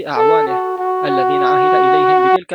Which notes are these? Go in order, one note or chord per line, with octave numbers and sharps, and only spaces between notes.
A4
F#4
F#4
F#4